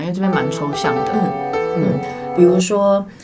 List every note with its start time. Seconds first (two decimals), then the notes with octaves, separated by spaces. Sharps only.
0.23 G4
0.32 E3 A4
0.53 C#3
0.72 C#3 G4
0.84 A4
0.94 B3 G4
1.13 C#3 G4
1.33 B3
1.53 E3 A4
1.73 C#3
1.93 B3
2.14 C#3
2.35 E3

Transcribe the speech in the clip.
因为这边蛮抽象的。嗯嗯，比如说